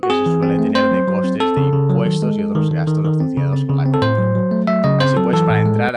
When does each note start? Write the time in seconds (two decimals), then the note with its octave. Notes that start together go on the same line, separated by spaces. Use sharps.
0.03 F#4
0.10 C4 G#4
0.26 E3
0.43 C4
0.59 A3
0.75 C4 C5
0.91 F#3
1.07 F#3
1.24 C4
1.40 C4 A4
1.57 C#3
1.73 C#3
1.90 F#3
2.06 D#3
2.22 G#3
2.39 G#3
2.55 D#3
2.71 D#3
2.87 D#3
3.04 D#3
3.20 C4
3.37 C#3
3.53 C4
3.69 C#3
3.86 C4
3.94 A4
4.02 A2 C5
4.19 F#3
4.35 F#3
4.51 A3
4.67 F#3 E5
4.84 C#3 D#5
5.00 C4 C5
5.17 F#3 A4
5.33 E3 A4
5.50 A2
5.66 G#3